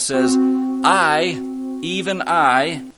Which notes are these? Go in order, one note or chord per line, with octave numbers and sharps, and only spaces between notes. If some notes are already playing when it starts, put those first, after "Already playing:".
C4 F#4